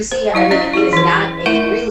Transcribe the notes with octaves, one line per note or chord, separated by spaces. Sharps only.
C5
F#3 E4 D5 F5
C#4 D5 D#5
E4 G#4
E3 B4
A3 E4 A#4 E5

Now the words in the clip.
CRM. I mean, it is not a real